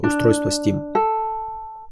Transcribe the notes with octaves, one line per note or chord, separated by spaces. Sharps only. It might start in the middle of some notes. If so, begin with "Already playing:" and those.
D4
A4